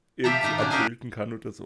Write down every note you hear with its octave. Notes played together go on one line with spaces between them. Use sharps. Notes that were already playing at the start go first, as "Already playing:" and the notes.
F4 G4 E5 G5 A5 A#5
D#3 D#4 F4 A#5
B2 C#4 D4
F#4 G4 A#4 D#5 F5 G#5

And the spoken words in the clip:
irgendwie abbilden kann oder so.